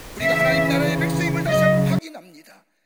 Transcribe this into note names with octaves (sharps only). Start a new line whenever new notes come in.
C#3 E3 E5
C#3 F#3 D#5